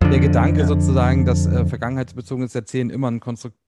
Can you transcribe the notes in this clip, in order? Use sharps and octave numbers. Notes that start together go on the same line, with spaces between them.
F2 D3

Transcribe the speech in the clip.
der Gedanke Ja. sozusagen, dass äh, vergangenheitsbezogenes Erzählen immer einen konstru